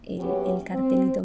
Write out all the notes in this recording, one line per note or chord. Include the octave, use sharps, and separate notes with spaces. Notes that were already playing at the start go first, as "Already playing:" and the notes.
E2 F#3 B3 C#4 G4
C4